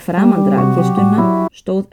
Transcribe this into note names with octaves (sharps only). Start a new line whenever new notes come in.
G3 G4
G3
C3 F#4
F#3 G4
A2 F#4
F#3 E4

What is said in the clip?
framandragkistuna stóð